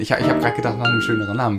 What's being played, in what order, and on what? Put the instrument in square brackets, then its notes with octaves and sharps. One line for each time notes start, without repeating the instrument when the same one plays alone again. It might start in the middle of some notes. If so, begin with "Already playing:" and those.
[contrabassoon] D#2 [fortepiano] D4 D#4 E5
[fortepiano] G#4
[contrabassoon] C2
[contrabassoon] G1 [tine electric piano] F6